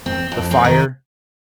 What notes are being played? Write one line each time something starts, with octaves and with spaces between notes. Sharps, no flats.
C4
F2
C4
D#3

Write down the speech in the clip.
the fire.